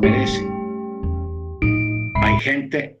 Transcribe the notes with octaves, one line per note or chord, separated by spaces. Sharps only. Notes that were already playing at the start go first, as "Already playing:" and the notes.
G#2 G3 A3 C#4 D#4 G4
D#4
E2
A2 F3 D#4 D7
C2 G#2 E5 B5 C7